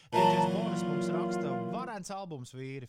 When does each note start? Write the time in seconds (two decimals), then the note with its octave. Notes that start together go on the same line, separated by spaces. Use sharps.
0.13 A#2 E3 F#3 A5 A#5
0.63 F4